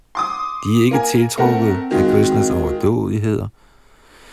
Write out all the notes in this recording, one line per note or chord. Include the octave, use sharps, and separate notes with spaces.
C6 D6 D#6
A#3 A#4 G#5
A3 C4 A#4 F#5
D#3 G#3 F4 F#4